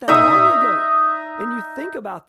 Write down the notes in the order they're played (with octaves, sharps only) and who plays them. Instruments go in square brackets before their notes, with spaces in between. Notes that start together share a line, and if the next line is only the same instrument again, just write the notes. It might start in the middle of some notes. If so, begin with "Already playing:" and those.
[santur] D#4 E5 D#6